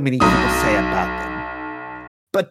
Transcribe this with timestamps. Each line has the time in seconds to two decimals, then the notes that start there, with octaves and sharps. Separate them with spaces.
0.20 B1 D#4 D#6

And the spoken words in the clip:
many people say about them. But